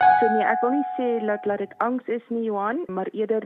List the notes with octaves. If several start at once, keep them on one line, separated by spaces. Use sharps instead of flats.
F#5 G#5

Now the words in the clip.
So nee, ek wil nie sê dat dat dit angs is nie Johan, maar eerder